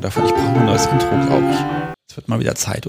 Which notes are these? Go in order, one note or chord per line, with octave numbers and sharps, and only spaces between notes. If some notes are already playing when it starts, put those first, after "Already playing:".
F3 A4
C#3 G4
C#2 A4
C#2 A4
F3
C#3
F3 G4
D3
E2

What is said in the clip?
davon. Ich brauche mal ein neues Intro, glaube ich. Es wird mal wieder Zeit.